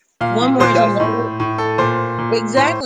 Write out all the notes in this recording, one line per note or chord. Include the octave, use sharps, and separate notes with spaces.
A#2 F5
A#2 C5
A2
A2
A4
A#2 C5
A#2
A2 C5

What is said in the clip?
One it, more it is a longer. Exactly.